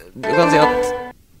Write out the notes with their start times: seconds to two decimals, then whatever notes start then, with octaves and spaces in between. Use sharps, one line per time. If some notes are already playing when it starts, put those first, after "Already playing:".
0.23 A3
0.33 C5
0.43 D4
0.52 A4
0.62 B3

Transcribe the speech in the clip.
du kan si at